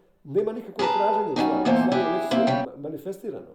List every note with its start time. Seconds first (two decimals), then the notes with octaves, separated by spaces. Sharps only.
0.79 G#4 A#4 B4 A5 A#5
1.36 F#3 G3 C#4 D#4
1.65 E2 A#2 A#3 D#4 A4 C5
1.92 D4 E4 G4 G#4
2.31 A#3 C4 E4
2.47 C#3 G3 G5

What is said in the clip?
nema nikakvog traženja u slavi. U slavi je već sve ma- manifestirano.